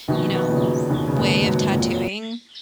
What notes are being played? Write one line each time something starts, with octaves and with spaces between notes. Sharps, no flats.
A#1 B2 D#3
B3
A#2 C#3
F#3
D#2 B2 D#3
C#3
D#2 G#2 B2
G#2 F#3
F1 A#2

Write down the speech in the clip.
you know, way of tattooing,